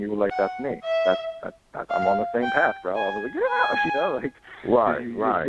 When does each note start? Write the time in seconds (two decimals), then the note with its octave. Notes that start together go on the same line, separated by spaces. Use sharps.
0.31 F#5
0.84 E5
1.90 F5
2.43 G5
2.96 G#5
3.48 G#5